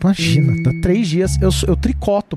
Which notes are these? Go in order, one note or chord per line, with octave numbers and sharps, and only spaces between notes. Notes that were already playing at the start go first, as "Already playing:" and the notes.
E3 C#7
C#2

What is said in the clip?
imagina, dá três dias, eu, eu tricoto